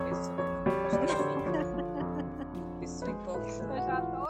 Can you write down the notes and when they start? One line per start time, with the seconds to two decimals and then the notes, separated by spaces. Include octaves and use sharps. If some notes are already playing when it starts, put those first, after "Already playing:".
Already playing: F2 C#5
0.11 F2
0.38 F2 C#5
0.66 G3 C#5
0.85 C#5
0.93 G3 D5
1.10 C5
1.19 D3 C#5
1.46 F3 C#5
1.74 F3
2.00 F2
2.27 F2
2.53 F3
2.81 F2
3.02 B4
3.07 G#3 C5
3.34 A2 B4
3.62 G#3 B4
3.77 F#4
3.88 E3 F4